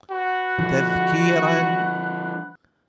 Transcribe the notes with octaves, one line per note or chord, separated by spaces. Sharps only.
F#4 B4 F#5
D3 F3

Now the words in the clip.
تذكيرا